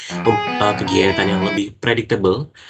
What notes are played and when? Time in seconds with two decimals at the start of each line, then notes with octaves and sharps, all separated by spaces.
0.11 F2
0.26 G#4
0.48 B3
0.70 B1
0.87 A#5
1.09 E4
1.23 F#3
1.41 E4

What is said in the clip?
Mem, uh, kegiatan yang lebih predictable,